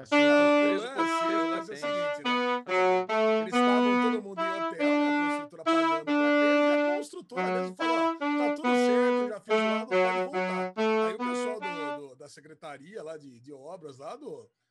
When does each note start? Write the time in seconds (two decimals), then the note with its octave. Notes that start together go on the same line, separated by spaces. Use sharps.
0.12 D4
0.98 E4
1.83 D4
2.25 B3
2.68 F#3
3.10 A3
3.53 B3
4.38 E4
4.80 D4
5.65 E4
6.08 D4
7.36 F#3
7.79 E4
8.21 D4
8.64 B3
9.49 A3
9.91 F#3
10.34 F#3
10.77 A3
11.20 B3
11.62 D4